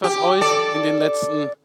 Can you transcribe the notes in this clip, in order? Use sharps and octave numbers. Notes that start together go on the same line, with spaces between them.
G4
A4 D5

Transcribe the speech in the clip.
was euch in den letzten